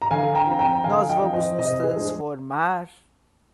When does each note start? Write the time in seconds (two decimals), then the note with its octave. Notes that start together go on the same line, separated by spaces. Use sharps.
0.02 A#5
0.11 D3 F5 G#5
0.35 G5 A#5
0.47 F3 C4
0.59 G5 A#5
0.84 D3 F5 G#5
1.09 D#5 G5
1.22 F3 C4
1.33 C5 D#5
1.58 C3 C5 D#5
1.82 G#4 C5
1.96 F3 G#3 D4 C5